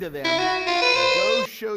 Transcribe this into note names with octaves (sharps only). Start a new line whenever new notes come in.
E4
F#4
F4
B4
C5